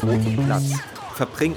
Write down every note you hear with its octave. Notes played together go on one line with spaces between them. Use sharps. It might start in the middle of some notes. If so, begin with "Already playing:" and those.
A2
A2
A2
C#3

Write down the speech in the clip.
Roten Platz. Verbring